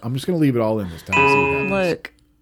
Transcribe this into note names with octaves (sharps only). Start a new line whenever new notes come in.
C#3 B5 D#7 E7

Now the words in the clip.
I'm just going to leave it all in this time and see what happens. Look,